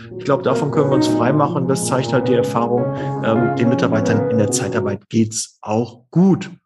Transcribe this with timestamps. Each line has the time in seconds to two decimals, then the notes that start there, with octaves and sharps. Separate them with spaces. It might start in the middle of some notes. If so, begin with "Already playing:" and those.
Already playing: A#2
0.11 F#3
0.31 F#3
0.49 A#2 A#3
0.69 A#2 B3
0.79 C#4
0.87 F#3 D#4
1.06 A#2 D#4
1.25 A#2
1.44 F3
1.64 G#3
1.82 A#2
2.01 A#2
2.21 C#3 B3
2.39 G#3
2.59 G#3
2.77 C#3 C#4
2.97 C#3
3.16 G#3
3.36 C#3 F4
3.55 C#3
3.64 C#4
3.73 F3
3.92 G#3 C#4
4.00 B3
4.06 A#3
4.12 C#3 B3
4.30 C#3
4.49 B2
4.69 F#3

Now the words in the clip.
ich glaube, davon können wir uns freimachen. Das zeigt halt die Erfahrung, ähm, den Mitarbeitern in der Zeitarbeit geht's auch gut.